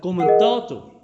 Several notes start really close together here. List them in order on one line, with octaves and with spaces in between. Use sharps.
F#5 A#4 G#4 D#5